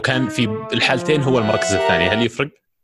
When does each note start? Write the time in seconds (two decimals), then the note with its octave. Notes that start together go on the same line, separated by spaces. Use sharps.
0.12 D#4
0.43 A3
0.85 F3
1.37 E5 F#5
1.74 G4 A#4 A#5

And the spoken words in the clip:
كان في الحالتين هو المركز الثاني هل يفرق؟